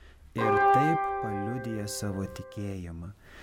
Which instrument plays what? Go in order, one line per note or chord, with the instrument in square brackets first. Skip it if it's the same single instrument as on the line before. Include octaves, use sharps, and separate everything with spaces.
[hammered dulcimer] G4 C5